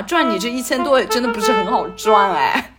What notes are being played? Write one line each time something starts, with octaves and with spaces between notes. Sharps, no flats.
E4
F4
A4
A#4
A4
A4